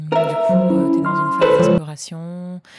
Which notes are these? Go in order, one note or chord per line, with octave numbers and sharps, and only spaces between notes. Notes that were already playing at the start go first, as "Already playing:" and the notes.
A#4 E5
F#3 C5
C#4 E4
C6 F6
A4 B4 C5
C#2 F3 C#5